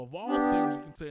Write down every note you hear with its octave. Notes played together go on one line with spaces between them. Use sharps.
B3 D4 G4